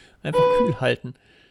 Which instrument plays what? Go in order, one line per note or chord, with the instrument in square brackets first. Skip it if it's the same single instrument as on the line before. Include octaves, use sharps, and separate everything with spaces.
[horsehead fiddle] B4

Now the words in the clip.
einfach kühl halten.